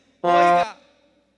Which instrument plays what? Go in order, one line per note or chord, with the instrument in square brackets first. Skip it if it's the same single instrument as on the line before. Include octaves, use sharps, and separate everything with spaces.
[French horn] F3